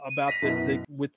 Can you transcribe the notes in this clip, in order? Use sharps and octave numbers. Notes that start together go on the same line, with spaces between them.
D#7
A#6 B6 F7
F#2 B2 E4